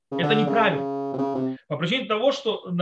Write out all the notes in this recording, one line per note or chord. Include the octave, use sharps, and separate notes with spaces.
C#3
D3
C#3
C#3
C3
C#3
C3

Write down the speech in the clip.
Это неправильно. По причине того, что